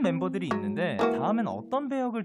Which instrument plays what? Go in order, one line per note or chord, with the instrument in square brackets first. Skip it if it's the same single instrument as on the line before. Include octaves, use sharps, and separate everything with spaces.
[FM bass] C4
[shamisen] F#3 [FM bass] G#3
[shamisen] E3 A#3 F#4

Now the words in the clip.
member들이 있는데 다음엔 어떤 배역을